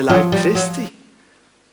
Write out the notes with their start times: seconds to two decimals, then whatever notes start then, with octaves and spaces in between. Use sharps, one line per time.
0.09 F3 F#3
0.32 G3
0.55 F#3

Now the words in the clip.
Leib Christi.